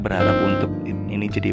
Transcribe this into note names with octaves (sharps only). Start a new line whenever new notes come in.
G2 F3 A#3 C4 D#4